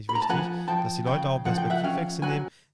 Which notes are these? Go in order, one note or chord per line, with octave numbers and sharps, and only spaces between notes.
B5
A#5
A5
F3 F#5 G#5
F3 G5 A5
C#3 F5 G5
F3 F#5
G5
E5 F#5
C#4 F5 G5
F#3 F#5 G#5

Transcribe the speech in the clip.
ich, wichtig, dass die Leute auch einen Perspektivwechsel nehmen.